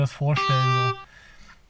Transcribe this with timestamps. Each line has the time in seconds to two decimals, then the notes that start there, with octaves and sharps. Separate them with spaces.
0.37 G4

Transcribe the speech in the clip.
das vorstelle. So.